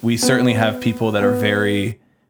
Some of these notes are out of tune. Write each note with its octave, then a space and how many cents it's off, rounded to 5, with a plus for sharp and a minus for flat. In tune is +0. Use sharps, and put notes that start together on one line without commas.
B3 +20
B3 +5